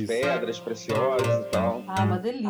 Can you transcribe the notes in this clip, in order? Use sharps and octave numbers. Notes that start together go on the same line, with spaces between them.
F3
C#3
C3
C3
A#2
F#2
G#2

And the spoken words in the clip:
pedras preciosas e tal. Ah, uma delícia.